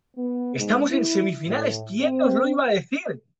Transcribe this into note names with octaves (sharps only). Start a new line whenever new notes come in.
B3
G#2
E4
A2
C4